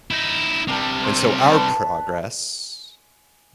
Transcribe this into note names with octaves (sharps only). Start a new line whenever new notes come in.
D#4 E4
C3 G3 D4 A#4
C4 A#4
B4 A5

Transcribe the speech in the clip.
And so our progress